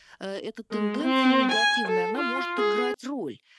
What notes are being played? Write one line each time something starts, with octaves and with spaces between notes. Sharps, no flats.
G#3
C4
G#5
A4
F4
G#4